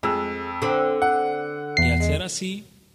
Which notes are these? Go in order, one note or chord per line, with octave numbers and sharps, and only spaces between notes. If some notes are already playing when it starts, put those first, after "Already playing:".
F2 G#3 E6
D3 C4
F#5
E2 C7
G#3